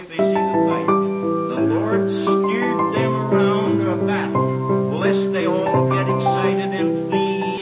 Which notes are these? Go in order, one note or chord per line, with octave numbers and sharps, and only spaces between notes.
G3 E5
A5
E3 A5
C6
G3 D6
E3
A2
G3
G3 D6
C6
E3 A5
C6
C3
G3
A2
G3
C3 C6
G3
G3
E3
A5
C3 C6
D6
G3 C6
G5
G3
E3
G3 A5
A5